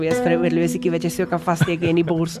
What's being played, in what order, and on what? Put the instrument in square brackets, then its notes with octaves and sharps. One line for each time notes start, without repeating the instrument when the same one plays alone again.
[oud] B3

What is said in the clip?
wees vir 'n horlosietjie wat jy so kan vassteek in die bors.